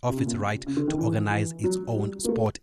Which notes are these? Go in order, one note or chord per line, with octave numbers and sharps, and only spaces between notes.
C3
C#3
A#2
C#3
D3
D#3
E3
E3
F#3
G3
A#3
A3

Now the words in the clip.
of its right to organize its own sport